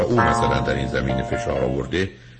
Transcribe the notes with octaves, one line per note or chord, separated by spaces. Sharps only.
A#2 A3 C#5 E5
D5 F5
D5 F5
C#5 E5